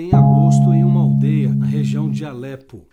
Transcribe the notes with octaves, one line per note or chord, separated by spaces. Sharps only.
C#3 G#3